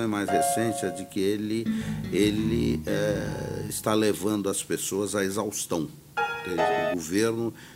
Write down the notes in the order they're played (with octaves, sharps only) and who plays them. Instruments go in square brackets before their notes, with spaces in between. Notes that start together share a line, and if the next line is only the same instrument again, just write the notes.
[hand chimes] C#5 [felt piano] F5
[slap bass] A3
G#1
F#3
A#1
D#2
D#3
A#1
G1
[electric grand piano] A#4 G#5 F6
G#4 D#5 E5 F#5 A5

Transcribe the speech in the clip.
é mais recente, é de que ele, ele é, está levando as pessoas à exaustão. Entende? O governo